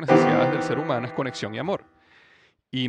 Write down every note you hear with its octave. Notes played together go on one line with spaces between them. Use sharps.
D#3 E3 B3 G4 B4 C5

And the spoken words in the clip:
necesidades del ser humano es conexión y amor. Y